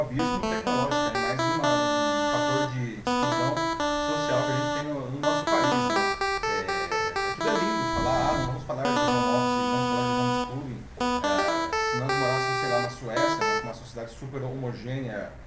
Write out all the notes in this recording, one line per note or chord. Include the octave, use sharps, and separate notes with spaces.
B3
A3
B3
D4
G4
E4
D4
B3
D4
E4
E4
D4
D4
E4
D4
B3
E4
G4
G4
A4
G4
A4
G4
E4
D4
E4
B3
D4
B3
B3
D4
G4
E4
A4
G4
E4
A4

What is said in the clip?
abismo tecnológico, é mais uma, um fator de exclusão social que a gente tem no, no nosso país, não. É, é, tudo é lindo falar, ah, não vamos falar de home office, vamos falar de homeschooling. É, se nós morássemos, sei lá, na Suécia, não, com uma sociedade super homogênea